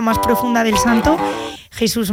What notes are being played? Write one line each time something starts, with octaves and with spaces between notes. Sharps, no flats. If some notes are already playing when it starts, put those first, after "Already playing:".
G2 B5
B2 B5
A#2
F#2 A5
G2 G#5
A2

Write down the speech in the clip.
más profunda del santo, Jesús